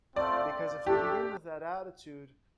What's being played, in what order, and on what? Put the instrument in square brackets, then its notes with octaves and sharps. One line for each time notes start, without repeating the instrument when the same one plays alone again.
[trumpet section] A3 C4 F4 [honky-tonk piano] D5
[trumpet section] A3 D4 A4 D5 [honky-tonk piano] G4